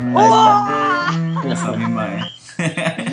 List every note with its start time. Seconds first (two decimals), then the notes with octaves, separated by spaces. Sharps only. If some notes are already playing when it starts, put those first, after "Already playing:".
Already playing: B2
0.65 D3
1.03 E3
1.40 F3
1.78 F3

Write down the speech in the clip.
Ahí ¡Oh! Esa misma es.